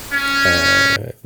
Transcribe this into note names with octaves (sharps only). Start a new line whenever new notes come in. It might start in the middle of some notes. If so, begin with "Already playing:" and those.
C#4